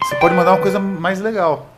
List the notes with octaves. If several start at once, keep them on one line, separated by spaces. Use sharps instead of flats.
C6
D5
G5
B4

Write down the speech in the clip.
Você pode mandar uma coisa mais legal.